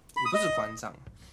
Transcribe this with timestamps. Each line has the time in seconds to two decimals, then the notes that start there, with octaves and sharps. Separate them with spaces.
0.17 B5
0.25 D#6
0.34 D#5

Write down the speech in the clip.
也不是馆长，